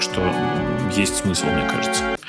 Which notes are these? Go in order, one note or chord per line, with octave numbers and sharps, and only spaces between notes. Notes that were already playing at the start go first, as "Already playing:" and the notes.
Already playing: F#3 B3 D4
F#5 G#5
F#3 A3 C#4 F5 G5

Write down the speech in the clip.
что есть смысл, мне кажется.